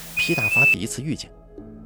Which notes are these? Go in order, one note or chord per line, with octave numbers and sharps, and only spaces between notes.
D#7
E7